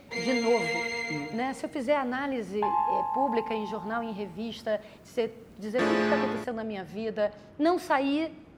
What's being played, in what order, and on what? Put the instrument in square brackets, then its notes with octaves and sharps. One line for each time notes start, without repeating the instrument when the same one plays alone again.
[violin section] A#3 A#4 C7
[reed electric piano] G#5 A5 C6
[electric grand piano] A2 F3 A3 D4 E4 G#4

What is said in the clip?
de novo? Hum. Né? Se eu fizer análise é, pública em jornal, em revista, dizer, dizer tudo o que está acontecendo na minha vida, não sair